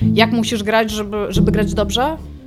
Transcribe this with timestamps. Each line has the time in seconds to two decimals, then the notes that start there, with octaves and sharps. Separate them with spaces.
0.01 A2 E3 A3
1.36 D1 E3 F3 G3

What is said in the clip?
jak musisz grać, żeby, żeby grać dobrze,